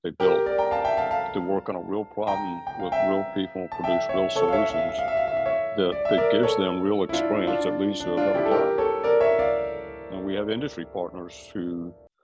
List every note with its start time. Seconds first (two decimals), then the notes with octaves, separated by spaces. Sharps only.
0.20 G4 A#4
0.46 A#4 D5
0.58 G5 A#5
0.71 F5 A5
0.84 E5 G5
0.97 F5 A5
1.11 F5 A5
2.27 G5 A#5
2.67 G5
2.80 F5
2.92 E5 G5
3.72 A5
3.84 E5 G5
4.09 C#5 E5
4.36 A4 C#5
4.49 F5
4.52 C#5 E5
4.70 E5
4.79 F5
4.89 E5
4.98 F5
5.08 E5
5.17 F5
5.27 E5
5.37 F5
5.46 C#5 E5
5.92 D5
6.05 E5
6.18 A#4 D5
6.43 A4 C#5
7.09 E4
7.13 D4 F4
7.47 D4 F4
8.00 D4
8.17 D4 F4
8.34 E4 G4
8.45 A4
8.51 G4 A#4
8.78 A4 C#5
9.04 A#4 D5
9.20 C#5 E5
9.39 D5 F5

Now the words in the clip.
they built, to work on a real problem with real people, produce real solutions that, that gives them real experience that leads to a better job. And we have industry partners who,